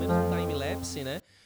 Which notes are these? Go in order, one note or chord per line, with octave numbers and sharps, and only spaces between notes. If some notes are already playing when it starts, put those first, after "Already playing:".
Already playing: F2
F3